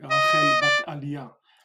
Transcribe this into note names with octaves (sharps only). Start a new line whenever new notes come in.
D#5
D5